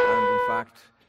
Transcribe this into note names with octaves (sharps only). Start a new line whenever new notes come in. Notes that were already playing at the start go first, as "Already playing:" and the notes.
Already playing: B4